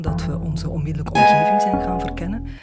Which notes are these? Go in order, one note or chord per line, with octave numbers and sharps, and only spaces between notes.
G1 F2 E3
G#3 B3 G#5
E1 C#4